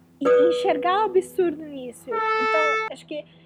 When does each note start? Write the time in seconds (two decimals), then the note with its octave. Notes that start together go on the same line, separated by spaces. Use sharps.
0.25 B4 D5 D#6
2.14 A4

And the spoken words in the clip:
e enxergar o absurdo nisso. Então, acho que